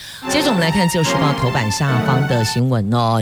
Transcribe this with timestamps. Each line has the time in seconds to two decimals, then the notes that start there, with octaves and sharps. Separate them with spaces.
0.22 F2 C#3 F#3 C4 A5
0.64 A#5
1.04 C3 F3 A#3 C#4 C6
1.45 A5
1.86 F#2 D#3 A3 F#5
2.27 A5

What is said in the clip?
接着我们来看《自由时报》头版下方的新闻哦。